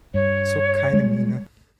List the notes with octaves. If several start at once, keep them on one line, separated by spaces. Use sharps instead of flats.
G2 C#5
G3 G#3